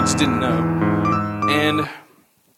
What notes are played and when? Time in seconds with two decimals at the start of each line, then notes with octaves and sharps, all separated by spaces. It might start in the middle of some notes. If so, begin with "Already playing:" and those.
Already playing: E2 G#2 E6
0.19 G#2
0.50 E3
0.81 G#2
1.05 D6
1.12 G#2 E6
1.42 G#2 D6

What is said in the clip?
just didn't know, and